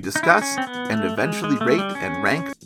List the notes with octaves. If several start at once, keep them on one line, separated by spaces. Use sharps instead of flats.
D#4
E4
D#4
C#4
C4
B3
A3
G#3
G#3
A3
G3
C#4